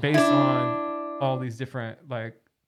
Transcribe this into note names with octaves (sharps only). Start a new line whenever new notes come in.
D4 E4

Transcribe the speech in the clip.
Based on all these different like